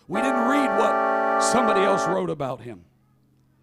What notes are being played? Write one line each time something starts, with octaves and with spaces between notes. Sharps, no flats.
A3 C#4 G4 D5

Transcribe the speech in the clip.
We didn't read what somebody else wrote about him,